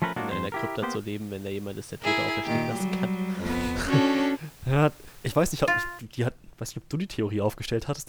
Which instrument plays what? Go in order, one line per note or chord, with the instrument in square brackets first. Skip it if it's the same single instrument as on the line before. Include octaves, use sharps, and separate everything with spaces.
[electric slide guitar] F3 A3 C#4 A#4 B4
F#3 A#3 D4 D#4 F4 F#4
F2 C5
E4 G4 A#4
A#3 B3 G4 C5
[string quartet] E4 G#4 A#4
A#2 D#3 G4
F#3 G3
F2 B3
C#4 D4 F#4 A4 C#5
[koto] F4